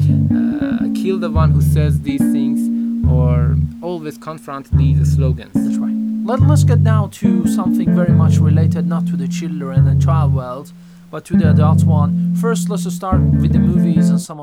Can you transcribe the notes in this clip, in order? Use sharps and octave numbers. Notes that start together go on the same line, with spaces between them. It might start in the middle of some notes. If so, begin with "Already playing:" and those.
Already playing: G2 D3
A3 C#4
A#3 D4
D4
C#4
A#3
A3 C#4
E2 D3
C#4
A#3 D4
E2 D3
E2 D3
A3 C#4
G2 D3
G3 A#3
A3 C#4
A#3 D4
F3 A3
G2 D3 F3 A3
F2 C#3
G3
G2 D3 F3 A3
E2 D3 A3 C#4
A3 C#4
A3
G3 A#3
F3 A3
F3 A3